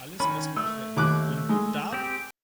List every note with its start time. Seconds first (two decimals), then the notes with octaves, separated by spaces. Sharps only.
0.20 D#3 C#4 B5
0.56 A3 E6
0.96 D#2 D6 F#6
1.49 G#3
1.92 C4 G4